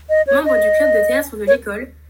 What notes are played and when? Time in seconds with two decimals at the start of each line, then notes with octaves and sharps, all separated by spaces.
0.10 D#5
0.27 C#5
0.45 D#5
1.47 C#5